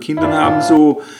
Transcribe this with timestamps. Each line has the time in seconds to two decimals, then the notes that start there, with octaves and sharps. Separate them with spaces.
0.17 E4
0.22 E3 D4 F4
0.43 A2 D4 F4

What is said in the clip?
Kindern haben so,